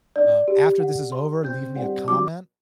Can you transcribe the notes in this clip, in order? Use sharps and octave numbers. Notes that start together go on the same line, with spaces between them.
D4 D5
G4
F#5
C6
C4 G6
G3 F#5
F#3 D6